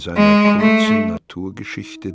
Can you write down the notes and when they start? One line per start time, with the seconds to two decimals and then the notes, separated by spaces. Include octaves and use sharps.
0.17 G#3
0.60 A3